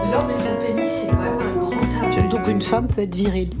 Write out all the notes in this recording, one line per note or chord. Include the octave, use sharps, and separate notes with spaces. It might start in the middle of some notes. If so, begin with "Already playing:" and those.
Already playing: E4
B2
A#3
E4
B2
F#3
B3
F#4
F#3
F#3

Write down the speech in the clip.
L'homme et son pénis, c'est quand même un grand tabou. Virilité. Donc une femme peut être virile.